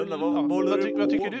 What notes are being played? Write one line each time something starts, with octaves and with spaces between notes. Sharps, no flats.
D4
F4 G#4 C5
D4